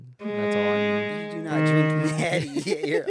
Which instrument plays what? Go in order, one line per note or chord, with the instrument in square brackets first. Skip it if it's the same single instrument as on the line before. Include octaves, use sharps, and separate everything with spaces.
[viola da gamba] G#3
D#3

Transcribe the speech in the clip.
That's all I need. You do not drink natty.